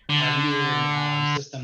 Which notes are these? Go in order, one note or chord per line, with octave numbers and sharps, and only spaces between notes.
D3